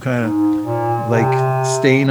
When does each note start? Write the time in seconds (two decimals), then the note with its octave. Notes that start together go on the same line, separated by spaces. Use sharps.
0.18 G#2
0.63 A#2
1.08 C3
1.90 C3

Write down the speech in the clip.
kind of like stain